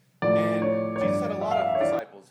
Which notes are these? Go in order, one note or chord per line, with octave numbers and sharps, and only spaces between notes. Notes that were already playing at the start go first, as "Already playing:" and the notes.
A2 F3 D5
C#5
C#5
G2 F3 D5
E5
F5
E5
C#5
E3 D5